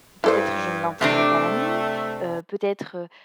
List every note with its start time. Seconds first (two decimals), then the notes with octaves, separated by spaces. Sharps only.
0.24 G2 E4 A4 C5
1.01 C3 A3 C4 D4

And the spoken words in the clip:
peut-être je ne l'entendrai pas la nuit, peut-être